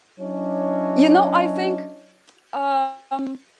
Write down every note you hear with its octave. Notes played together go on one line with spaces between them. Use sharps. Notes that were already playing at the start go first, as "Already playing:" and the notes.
F#3 C#4 D4 E4 C#5 D#5